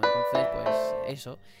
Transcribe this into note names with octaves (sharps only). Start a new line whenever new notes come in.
B4 D5
E3 E5
A3 C5